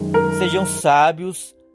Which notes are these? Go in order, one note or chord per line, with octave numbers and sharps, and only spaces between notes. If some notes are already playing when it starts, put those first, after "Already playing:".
Already playing: F#2 D#3 G#3
A#4